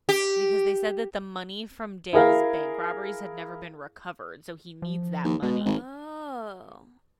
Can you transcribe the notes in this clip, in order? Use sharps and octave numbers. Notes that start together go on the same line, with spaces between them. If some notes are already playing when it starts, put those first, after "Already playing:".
G4
E4 G#4 A#4 F5
F3
D#2
B2 G#3
G#1